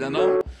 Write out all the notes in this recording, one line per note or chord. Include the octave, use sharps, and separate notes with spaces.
F#4 A4 C#5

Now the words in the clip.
né não?